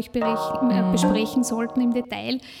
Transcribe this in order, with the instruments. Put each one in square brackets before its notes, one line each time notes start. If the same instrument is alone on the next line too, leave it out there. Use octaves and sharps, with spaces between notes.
[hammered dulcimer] D#3 F#3 [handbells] D#5
[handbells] D4 C5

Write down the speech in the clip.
ich, berech, äh, mhm. besprechen sollten im Detail.